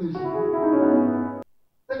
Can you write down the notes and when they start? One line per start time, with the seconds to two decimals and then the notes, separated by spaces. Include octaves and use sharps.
0.15 F#4
0.24 E4
0.34 G#4
0.43 F#4
0.53 E4
0.63 D#4
0.72 C#4
0.82 B3